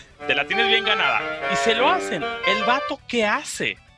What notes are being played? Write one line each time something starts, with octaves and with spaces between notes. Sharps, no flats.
D3
G4
A4
F5
D#3
C#3
G2
A#3
C5
D5